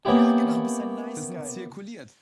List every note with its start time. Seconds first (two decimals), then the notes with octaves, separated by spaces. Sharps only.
0.05 A#3 B3 C#4 E4 G4